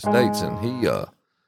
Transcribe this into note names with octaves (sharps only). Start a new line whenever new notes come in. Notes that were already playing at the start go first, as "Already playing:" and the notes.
G#2 G#3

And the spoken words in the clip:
states, and he uh,